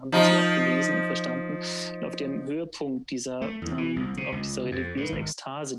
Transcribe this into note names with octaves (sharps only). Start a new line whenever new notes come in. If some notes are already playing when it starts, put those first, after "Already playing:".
F3 D#4
A3
E2
E3
C2
C3
C#2
F2
G2
G#1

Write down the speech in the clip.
haben wir sie auch gelesen und verstanden. Und auf dem Höhepunkt dieser, ähm, auch dieser religiösen Ekstase,